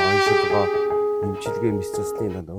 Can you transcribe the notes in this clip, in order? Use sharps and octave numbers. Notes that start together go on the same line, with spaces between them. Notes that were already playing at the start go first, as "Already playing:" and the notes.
Already playing: G4
G#4
G#4
G#4
G#4
G#4
A#4
G#4
G#4
A#4